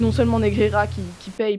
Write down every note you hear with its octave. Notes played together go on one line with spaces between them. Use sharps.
F2 B2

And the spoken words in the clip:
non seulement Negreira qui, qui, paye